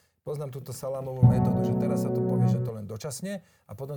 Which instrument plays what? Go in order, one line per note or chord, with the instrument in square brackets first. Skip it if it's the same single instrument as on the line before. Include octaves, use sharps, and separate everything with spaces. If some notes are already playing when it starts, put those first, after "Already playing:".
[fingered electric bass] B2 A3 [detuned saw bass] F#3